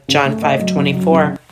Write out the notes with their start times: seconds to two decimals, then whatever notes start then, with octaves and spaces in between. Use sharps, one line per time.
0.08 C#3
0.26 A3
0.42 A3 D#5
0.59 F#3
0.76 C#3
0.93 F#3
1.12 C#3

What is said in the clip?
John 5 24.